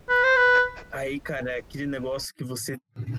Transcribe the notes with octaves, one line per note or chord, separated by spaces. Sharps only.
B4
C5
B4